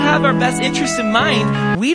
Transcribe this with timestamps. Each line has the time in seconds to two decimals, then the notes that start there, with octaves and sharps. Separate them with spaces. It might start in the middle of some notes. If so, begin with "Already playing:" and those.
Already playing: E3 G#3 C#4 B5
0.48 F#5
0.84 E5
1.19 C#3 G#3 C#4
1.55 G#4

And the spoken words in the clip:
have our best interest in mind. We